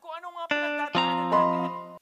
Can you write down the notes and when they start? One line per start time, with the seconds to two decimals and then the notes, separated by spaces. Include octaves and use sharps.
0.51 D4
0.95 F3 C4 A#5
1.32 D#5 B5 C6